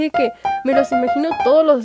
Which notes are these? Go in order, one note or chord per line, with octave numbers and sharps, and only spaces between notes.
F5
G5
F5
D#5
F5
F5
G#5
G5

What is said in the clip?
de que me los imagino todos los